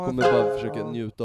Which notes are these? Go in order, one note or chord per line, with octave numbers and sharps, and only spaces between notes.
G#4 C5 F5 F#6